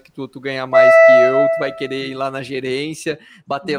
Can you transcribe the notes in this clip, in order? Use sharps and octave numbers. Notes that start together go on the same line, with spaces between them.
E5